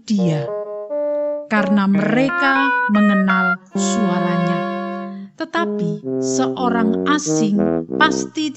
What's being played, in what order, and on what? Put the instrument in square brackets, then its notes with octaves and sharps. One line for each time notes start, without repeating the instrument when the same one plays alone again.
[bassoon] A#2
G#3
G#3
D4
C#4
[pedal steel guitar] D#3
F4
B4
D#5
F5
[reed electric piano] G3 [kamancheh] F4 C#5
[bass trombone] G#3
C3
F#2
D#3
E2
C2